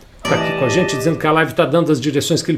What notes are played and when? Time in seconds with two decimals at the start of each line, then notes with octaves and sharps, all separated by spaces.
0.25 A2 E3 G4 D5 D#5 A5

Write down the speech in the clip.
está aqui com a gente, dizendo que a live está dando as direções que ele